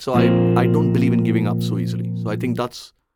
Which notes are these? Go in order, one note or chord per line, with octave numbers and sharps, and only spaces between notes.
A#2 F3 A#3 C4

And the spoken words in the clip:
So I I don't believe in giving up so easily. So I think that's